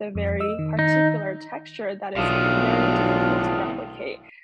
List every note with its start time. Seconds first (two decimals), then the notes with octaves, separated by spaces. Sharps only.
0.15 F2
0.40 D#5 E6
0.59 D#3
0.79 D#4
2.16 B1 E2 A2 D#3 D4 F4